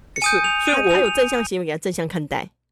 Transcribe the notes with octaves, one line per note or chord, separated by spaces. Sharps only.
C#7
G#5 D#6 G6 D#7
F7
D#7
F7
F7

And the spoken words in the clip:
是，所以我他有正向行为，给他正向看待，